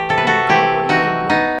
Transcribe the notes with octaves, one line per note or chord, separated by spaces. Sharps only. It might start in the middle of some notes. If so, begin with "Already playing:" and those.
Already playing: E3 A3 G4
C3 A4
B4
F#4 A4
E3 A3 C4 E4 G4
E3 D#4 F#4
B3 D#4